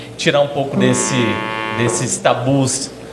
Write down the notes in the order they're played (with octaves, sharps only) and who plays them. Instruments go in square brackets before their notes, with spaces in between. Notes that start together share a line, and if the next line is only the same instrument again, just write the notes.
[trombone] A2 [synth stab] G3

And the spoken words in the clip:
tirar um pouco desse, desses tabus